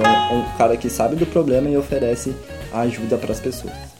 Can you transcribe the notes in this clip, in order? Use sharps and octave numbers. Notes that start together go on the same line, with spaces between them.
F4 G#4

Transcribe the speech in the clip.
É um, um cara que sabe do problema e oferece ajuda para as pessoas.